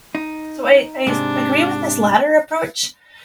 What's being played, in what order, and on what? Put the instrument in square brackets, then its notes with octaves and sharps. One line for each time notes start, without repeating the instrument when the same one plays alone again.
[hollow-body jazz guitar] D#4
[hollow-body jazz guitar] G#2 C3 [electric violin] D4